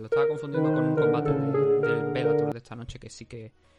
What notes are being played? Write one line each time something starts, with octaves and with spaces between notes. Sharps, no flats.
A#4
D#3 B4
C5
B4
D3 A#4
C#3 A4
D3 G#4
A#4
A#4